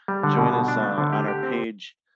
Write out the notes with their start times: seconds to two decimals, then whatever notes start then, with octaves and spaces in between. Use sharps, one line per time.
0.08 G3
0.23 D3
0.38 B2
0.53 B2
0.68 D4
0.83 A3
0.98 D3
1.13 G4
1.28 G4
1.43 C4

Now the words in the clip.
Join us uh, on our page